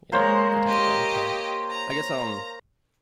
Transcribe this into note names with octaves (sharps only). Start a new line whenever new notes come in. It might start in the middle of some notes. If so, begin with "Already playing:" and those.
G#3 A#3 C5 C#5
G4 D#5
A#5